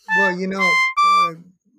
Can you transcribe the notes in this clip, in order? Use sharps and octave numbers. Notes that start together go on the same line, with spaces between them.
A5
C6
D6